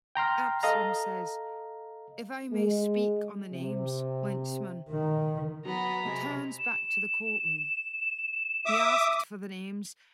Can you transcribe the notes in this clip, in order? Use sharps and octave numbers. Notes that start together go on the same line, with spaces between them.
G5 A#5 C6 F6
A4 D#5 F5 A#5
G#3
C3
D#3
F#3 B3 A#5 B5
C3 G#3
E7
E5 D6 D#6